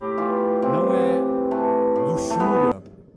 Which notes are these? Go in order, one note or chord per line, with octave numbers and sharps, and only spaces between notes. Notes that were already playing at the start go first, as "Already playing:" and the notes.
Already playing: A2 G4
E3 F4
E3 C4
E3
E3 A3
A2
A3
E3 B3